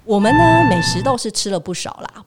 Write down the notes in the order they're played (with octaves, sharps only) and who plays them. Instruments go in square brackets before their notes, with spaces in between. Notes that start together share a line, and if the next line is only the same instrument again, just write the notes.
[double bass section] A#1 C3 E3 [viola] A5